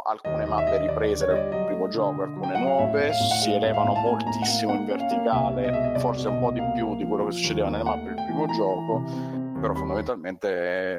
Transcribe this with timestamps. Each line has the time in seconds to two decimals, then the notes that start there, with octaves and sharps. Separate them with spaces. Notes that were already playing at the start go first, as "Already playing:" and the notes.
0.25 D#2 D#5
0.46 D#2 D#5
0.58 E5
0.67 D#2 D#5
0.88 D#2 D5
1.04 D5
1.10 D3
1.21 C#5
1.30 G3 D#5
1.36 D5
1.52 F#3 D#5
1.73 A3
1.94 D3
2.16 D3
2.36 F#3
2.43 G5
2.55 F#3 F#5
2.67 F5
2.79 A2 E5
3.00 A2
3.10 F5
3.20 A2
3.31 F#5
3.42 G#3 F5
3.63 A2 E5
3.74 F5
3.84 A2
3.96 A5
4.06 A#3 G#5
4.26 A2 A#5
4.42 F#5
4.48 A#3 F5
4.68 A#3 F#5
4.90 C#4
5.00 F5
5.11 A#3
5.32 C2 E5
5.53 B2
5.64 D#5
5.73 G#3 E5
5.84 D#5
5.95 C2 D5
6.17 B2
6.27 D#5
6.38 C2
6.59 A#3 F5
6.80 A#3
7.01 F3
7.22 F3
7.44 D#2
7.65 A#3
7.86 A3 F#5
8.07 A3
8.18 G5
8.28 E3
8.49 E3 A#5
8.70 E3
8.91 C3
9.13 C4
9.33 C4
9.55 D#2
9.76 G3 B5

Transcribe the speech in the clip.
alcune mappe riprese dal primo gioco, alcune nuove, si elevano moltissimo in verticale, forse un po' di più di quello che succedeva nelle mappe del primo gioco, però fondamentalmente